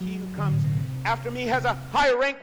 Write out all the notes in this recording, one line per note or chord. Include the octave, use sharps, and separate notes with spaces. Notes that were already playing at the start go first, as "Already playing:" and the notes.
F#3
D3
A2
B2
C3
C3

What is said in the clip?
He who comes after me has a higher rank.